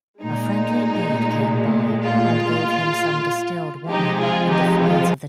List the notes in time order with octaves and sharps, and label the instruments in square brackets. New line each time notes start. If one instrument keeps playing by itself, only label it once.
[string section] A#2 G#3 D#4
F4
C3 F3 G#3 D#4 G4
F4 G#4
D#4 G4
F4